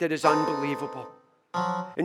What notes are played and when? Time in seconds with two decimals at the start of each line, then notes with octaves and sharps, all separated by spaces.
0.24 C4 D#4 A4 B4
1.54 F3 F#3